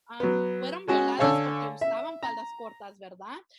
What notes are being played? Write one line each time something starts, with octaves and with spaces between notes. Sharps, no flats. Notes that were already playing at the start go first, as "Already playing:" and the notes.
F#3 B3
G#3 C#4 F#4 G#4
D3 A4 C#5 F5 G#5
E5
A#5